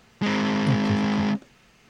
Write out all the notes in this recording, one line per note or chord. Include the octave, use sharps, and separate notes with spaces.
G#3 C4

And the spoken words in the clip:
Ok, d'accord.